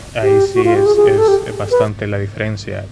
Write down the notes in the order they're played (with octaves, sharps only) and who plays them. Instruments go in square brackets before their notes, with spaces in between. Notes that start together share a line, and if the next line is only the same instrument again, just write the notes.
[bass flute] G4
F#4
F4
G4
G#4
G#4
G4
A4
G4
B4